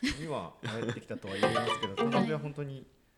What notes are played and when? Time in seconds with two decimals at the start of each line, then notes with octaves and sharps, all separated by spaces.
1.43 B3 C4 G4 A4 C5 G#5
1.55 D5 D#5 F#5
1.67 A4 C#5 B5 D6
1.83 B5
1.98 A#3 G4 G#4
2.12 F#3 G3 B3 C#4 D4 G5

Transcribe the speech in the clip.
には帰ってきたとは言えますけど 田辺は本当に